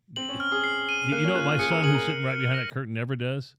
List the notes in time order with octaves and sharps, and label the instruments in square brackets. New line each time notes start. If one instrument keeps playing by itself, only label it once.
[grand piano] C4 [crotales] F#7
[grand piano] C#4
[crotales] F6
[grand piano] G#4
[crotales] C7
D#7
[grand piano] A#3 [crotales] F#6
[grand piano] C#4
[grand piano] F4 [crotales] F#6
[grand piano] G#4 [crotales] C#7
[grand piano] A#4
[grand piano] G#4 [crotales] F#7
[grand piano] A#4
[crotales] F#7
F6
A#6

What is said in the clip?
you- you know what my son who's sitting right behind that curtain never does?